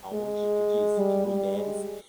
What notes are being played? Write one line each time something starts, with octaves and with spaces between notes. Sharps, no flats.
G#3
G3
G3
G#3